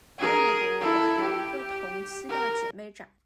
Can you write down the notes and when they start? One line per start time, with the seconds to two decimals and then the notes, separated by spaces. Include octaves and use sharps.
0.18 G#4 A#4
0.80 E4 A4
1.21 G4
2.29 A#4